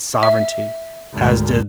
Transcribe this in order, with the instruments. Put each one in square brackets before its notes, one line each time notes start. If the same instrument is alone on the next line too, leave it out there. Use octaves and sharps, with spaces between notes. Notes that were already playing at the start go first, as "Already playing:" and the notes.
[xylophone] E5
[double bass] G#1 D2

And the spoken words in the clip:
sovereignty as did